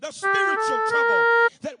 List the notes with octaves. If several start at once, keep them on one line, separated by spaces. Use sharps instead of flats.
G4
A4
A#4